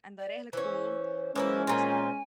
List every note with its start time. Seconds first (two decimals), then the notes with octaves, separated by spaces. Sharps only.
0.19 D5
0.53 E3 C#4 C5
1.36 E3 G#3 A#3 C#4 E4 C5
1.67 A#2 C4 G#5